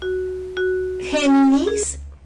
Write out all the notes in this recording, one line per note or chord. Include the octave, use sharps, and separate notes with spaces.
F#4
F#4
G#4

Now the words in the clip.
Géminis.